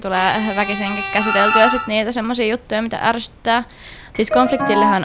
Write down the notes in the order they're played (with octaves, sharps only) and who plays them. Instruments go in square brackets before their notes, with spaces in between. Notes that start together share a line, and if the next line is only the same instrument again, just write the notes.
[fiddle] G4
[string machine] A5 E6 F6
[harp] C#7
D#5
F5
C#4
B5